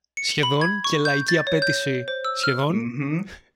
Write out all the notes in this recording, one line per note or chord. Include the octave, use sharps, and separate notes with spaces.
C#7
B5
G#6
C#6
G6
A6
C#5
G6
C5
E6
F6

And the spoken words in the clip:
σχεδόν και λαϊκή απέτηση σχεδόν, Μμμ.